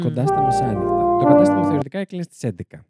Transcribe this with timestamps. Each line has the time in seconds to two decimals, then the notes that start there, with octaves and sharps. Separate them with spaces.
0.24 A#1 A#2 G#3 G4
0.73 F4
1.23 G2 D#3 A#3 D4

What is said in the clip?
κοντά στα μεσάνυχτα. Το κατάστημα θεωρητικά έκλεινε στις 11.